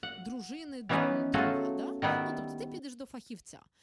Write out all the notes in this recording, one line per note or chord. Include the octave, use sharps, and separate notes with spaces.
F#5
E3 B3 C#4 D#4 E4 B4
F#3 A3 F4 F#4 G#4 A4
D#3 G3 B3 E4